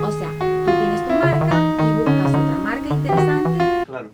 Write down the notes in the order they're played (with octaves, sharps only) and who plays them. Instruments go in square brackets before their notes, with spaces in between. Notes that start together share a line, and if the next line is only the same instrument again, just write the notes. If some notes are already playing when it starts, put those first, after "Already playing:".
Already playing: [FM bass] D#3 [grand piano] G#4
[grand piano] F#4
F4
E4
[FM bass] C#3
D3
D#3
[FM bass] E3 [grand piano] D#4
[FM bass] D#3 [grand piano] D#4
[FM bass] D3 [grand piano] C#4
[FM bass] C#3
[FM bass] D3 [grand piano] D#4
[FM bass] D3
[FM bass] E3 [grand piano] G4
[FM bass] D#3 [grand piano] F#4
[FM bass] E3
[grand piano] F4